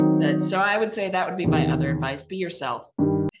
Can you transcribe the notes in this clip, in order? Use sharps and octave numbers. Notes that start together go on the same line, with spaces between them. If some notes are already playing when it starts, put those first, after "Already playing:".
Already playing: D#3 F#3 C4 D#4
E2 C3 D#3
G2 D#3 G3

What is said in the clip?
that, so I would say that would be my other advice: be yourself.